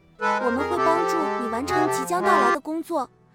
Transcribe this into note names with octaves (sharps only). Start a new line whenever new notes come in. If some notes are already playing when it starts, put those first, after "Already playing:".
G#3 A4 B4
A#4 C5
F2
G#4 A#4
C3
G4 A4
F3
G#3
F2
C3 F#4 G#4
G4 A4
F3
G#3
F4 G4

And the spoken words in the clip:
我们会帮助你完成即将到来的工作。